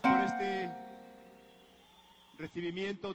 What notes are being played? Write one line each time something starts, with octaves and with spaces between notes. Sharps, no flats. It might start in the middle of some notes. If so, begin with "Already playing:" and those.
A#3 C4 F#5 G5